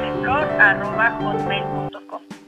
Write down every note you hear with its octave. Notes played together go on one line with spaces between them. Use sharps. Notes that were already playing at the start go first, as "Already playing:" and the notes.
Already playing: D2 C5
C3 G3
D2 D5
E5
D5
C3 G3
D2 E5
A5
D3 G3 G5
A4
D2 C5
D3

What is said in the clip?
de Flor arroba hotmail.com.